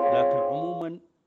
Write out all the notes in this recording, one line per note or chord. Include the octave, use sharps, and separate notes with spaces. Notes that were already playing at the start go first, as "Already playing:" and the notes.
Already playing: C4 F4 G#4 C#5